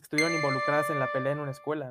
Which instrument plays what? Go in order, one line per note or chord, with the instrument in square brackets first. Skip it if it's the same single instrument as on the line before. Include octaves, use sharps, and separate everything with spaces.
[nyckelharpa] D5 [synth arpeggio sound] C7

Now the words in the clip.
que estuvieron involucradas en la pelea en una escuela,